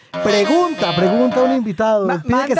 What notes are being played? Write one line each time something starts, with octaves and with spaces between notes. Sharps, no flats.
F2
A3
D#4
F3
F2
G2